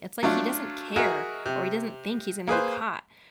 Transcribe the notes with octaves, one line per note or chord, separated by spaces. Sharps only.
F#3 A3 D4 F4
F#4 G#4 A#4 D#5 E5
C3
A#3 G#4 B4 C5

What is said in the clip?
It's like he doesn't care or he doesn't think he's going to be caught.